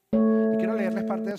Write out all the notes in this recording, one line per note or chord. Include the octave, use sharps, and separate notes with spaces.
A3 C#5